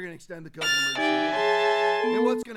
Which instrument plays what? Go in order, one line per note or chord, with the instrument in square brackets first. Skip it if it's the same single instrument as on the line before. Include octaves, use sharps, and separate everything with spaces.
[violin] F6 A6
[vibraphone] D#4 G4 [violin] D5 G5 [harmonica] E5 G#5
[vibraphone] G#4 C#5 [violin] A5 C6
[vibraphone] B3 A4